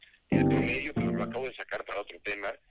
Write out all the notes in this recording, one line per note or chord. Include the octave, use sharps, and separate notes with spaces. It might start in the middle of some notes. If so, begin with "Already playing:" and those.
G1 G2 E3 G3 C4
A#2 F3 A3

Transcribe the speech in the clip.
El promedio, que lo, lo acabo de sacar para otro tema,